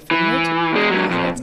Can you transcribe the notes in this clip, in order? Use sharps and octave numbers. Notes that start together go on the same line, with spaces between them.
E3
E2 G#3
G#2 F#3
F2